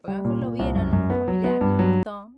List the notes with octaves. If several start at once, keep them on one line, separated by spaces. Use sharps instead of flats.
G3
A#2
A#2
C2
F#2
F#2
B3
F#3
B3
G2
F#3